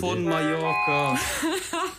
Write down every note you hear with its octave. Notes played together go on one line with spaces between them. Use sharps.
E4 G4 D5
E5 F#5 G#5 C6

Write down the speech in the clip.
von Mallorca.